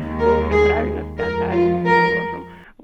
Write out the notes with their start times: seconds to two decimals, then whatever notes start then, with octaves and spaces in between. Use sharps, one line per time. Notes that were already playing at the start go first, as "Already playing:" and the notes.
Already playing: D#2 D#3 G#3
0.19 A#4
0.51 G#4
1.18 F2 F3 G#3 A#4
1.51 F4
1.85 A#4